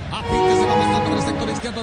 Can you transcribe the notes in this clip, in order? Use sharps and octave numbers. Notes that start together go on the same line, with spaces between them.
G#2 D#3 G#3 F#4 A#4
G#4 B4
C#4